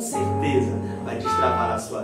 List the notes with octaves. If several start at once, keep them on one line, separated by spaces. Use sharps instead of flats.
G2 C#3 A#3 C#4 G#4
F2 A4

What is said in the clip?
certeza vai destravar a sua